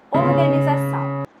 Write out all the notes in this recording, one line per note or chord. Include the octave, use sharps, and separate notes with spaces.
C#3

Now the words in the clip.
Organização.